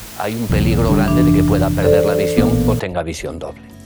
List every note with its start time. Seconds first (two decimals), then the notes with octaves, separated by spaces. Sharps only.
0.49 B1 E2
0.87 F1 D3 G3
1.04 F1 G2 E3 D4
1.83 A4 C5 D5
2.38 A1 A#2 A#3 B3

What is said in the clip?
hay un peligro grande de que pueda perder la visión o tenga visión doble.